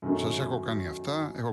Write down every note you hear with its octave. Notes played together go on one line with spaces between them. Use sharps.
F#2 D#3 F#3 A3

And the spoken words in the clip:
Σας έχω κάνει αυτά, έχω